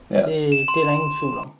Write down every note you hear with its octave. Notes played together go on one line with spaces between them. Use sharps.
E7
C6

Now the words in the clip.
Ja. Det, det er der ingen tvivl om.